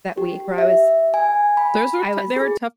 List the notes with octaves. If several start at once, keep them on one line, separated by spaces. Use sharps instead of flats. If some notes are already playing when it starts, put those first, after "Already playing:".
G4
E5
G#5
B5
G#4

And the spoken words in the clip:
that week where I was. Those were, t- was, they were tough